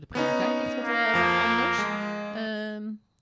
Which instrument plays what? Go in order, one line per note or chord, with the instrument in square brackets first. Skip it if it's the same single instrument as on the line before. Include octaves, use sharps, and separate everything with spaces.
[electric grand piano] B3 C#4 D#4
[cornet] A#3
[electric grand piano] F2 F3
G#3